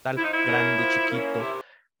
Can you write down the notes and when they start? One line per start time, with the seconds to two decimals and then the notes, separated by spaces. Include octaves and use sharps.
0.17 F3 E4
0.24 D#4
0.31 E4
0.47 A#3 C#4
0.78 F3
1.09 A#3 C#4
1.39 C3 E4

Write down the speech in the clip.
tal, grande, chiquito,